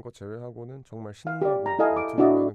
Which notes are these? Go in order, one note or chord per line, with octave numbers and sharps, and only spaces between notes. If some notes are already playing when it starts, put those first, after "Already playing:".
F5
G4 D5
A#5
E4 A4 D#5 F5 G#5
D6
D4 E4 F#4 D5 D#5